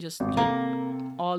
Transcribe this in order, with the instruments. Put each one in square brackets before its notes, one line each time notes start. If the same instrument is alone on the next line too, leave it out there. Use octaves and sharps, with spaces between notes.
[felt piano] G#1
[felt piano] C3 A4 [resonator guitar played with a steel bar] A#3